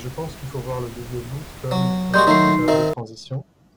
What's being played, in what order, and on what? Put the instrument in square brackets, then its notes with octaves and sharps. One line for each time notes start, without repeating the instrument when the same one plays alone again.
[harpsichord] F#3
[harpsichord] G3 G#3 F#4 [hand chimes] C6 G6
[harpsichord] D#3 F#3 A3 [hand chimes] D#4 C7
[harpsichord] D#3 C4 [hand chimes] A#4 E5